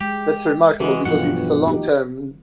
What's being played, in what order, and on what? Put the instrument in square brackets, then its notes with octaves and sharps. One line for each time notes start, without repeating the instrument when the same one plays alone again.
[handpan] G#3 [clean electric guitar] G4
[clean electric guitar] E3 F#3 G#3 [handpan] F#4
[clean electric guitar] B1 G2 F#5 [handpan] E3 F3 F4
[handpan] A#3 D#4 G4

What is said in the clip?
that's remarkable because it's a long term.